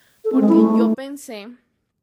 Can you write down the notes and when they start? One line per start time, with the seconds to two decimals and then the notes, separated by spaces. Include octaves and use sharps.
0.25 A4
0.33 C4
0.41 G#3
0.49 E4
0.57 A3